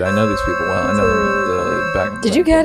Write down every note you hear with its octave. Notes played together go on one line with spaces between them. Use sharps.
C5 C#5 E6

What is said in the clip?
I know these people well. I know them really the funny. back and did you back.